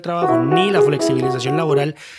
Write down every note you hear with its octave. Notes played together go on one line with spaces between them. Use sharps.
F#4
E4
F#4
G#4
E4
F#4
F#4
G#4